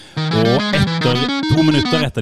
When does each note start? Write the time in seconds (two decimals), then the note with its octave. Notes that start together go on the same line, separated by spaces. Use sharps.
0.17 D#3
0.31 E3
0.45 G3
0.59 G#3
0.73 G3
0.87 E3
1.01 D#3
1.15 B3
1.29 C#4
1.43 D#4
1.57 D#4
1.71 D#4
1.85 B3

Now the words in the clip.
Og etter to minutter etter